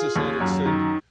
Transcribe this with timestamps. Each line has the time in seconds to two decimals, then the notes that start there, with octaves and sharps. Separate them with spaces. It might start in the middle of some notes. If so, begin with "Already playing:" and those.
Already playing: F4 G#4
0.16 D#2
0.40 F#2
0.66 D#3